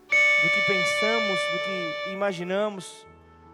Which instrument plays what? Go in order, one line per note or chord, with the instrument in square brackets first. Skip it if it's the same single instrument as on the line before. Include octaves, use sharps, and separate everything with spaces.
[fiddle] D5 [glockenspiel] C#7